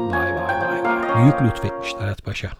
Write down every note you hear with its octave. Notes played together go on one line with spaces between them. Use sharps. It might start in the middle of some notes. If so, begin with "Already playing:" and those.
Already playing: F3 A#3 A#5
C#4 G#5
F3
G5
F3
A#3 F5
D#5
C#4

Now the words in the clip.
Vay vay vay vay. Büyük lütfetmiş Talat Paşa.